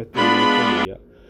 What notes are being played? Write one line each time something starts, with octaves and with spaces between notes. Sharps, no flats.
G#3 B3 D4 F4 B5